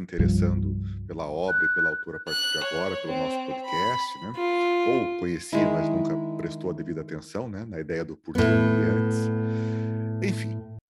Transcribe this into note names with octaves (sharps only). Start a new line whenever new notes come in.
C2 G2 F3
F#6
F#6
C#5
C4
B5
F4
D#3 G#3 E4
A2 B3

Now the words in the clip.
interessando pela obra e pela autora a partir de agora, pelo nosso podcast, né? Ou conhecia, mas nunca prestou a devida atenção, né? Na ideia do porquê eu não li antes. Enfim,